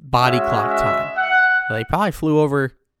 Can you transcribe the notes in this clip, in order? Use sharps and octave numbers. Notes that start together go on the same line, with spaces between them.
G#3 C#4 F#4 E5
E5
F#5